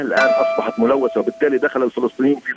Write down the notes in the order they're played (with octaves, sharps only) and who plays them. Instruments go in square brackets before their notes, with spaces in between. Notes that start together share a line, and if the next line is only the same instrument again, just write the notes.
[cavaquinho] E5 D6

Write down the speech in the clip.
الآن أصبحت ملوثة وبالتالي دخل الفلسطينيين في